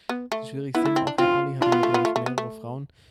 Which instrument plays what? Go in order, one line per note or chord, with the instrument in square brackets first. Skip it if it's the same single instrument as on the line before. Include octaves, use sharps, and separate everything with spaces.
[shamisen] B3
A3
[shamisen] B3 [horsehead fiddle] E4
[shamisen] A3
C4
D4
[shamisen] C4 [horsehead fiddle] F4
[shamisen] D4 [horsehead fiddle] F4
[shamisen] B3
A3
B3
A3
A3
B3
A3